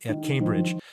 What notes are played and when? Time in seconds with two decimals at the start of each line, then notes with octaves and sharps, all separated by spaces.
0.09 D#3
0.41 D#3 F3